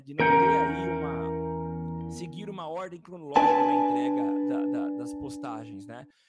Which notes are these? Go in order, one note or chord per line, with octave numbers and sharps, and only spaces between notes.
E2 C#4 A#4 F#5 A#5 G6
D4 B4 G#5 A5